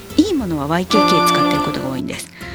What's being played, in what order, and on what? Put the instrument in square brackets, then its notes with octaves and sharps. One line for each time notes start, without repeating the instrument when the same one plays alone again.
[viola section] F3 D4 [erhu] D6